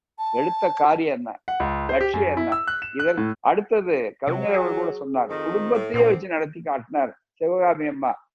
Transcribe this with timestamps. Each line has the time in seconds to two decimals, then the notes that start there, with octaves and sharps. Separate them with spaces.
0.19 A5
1.48 F#5
1.60 C#2
1.89 C5
2.01 G4
2.13 F#2
2.37 E4
2.52 E6
2.68 F#6
2.82 E7
3.00 F#6
3.18 A2
4.27 C3 F#3
4.54 G#4
5.28 F2 D#3
5.73 A2
5.94 A#2 D3 B3 C4